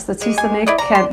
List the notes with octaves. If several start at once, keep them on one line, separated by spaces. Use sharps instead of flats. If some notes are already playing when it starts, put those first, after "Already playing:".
G#3 G4
G#5
E4 D5 D#5
D4 A#5
C6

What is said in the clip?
statisterne ikke kan